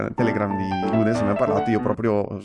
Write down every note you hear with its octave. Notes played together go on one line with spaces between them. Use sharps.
B2 G3 C#4 E4 A5
A2 A5
G5
F#3 A3 C#4 E4
E5
E2 D5
E5
D3 A3 D4
F#5
B2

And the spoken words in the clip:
Telegram di Ludens abbiamo parlato, io proprio,